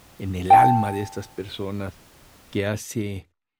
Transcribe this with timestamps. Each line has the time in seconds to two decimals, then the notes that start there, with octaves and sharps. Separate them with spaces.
0.50 G5 A5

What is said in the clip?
en el alma de estas personas que hace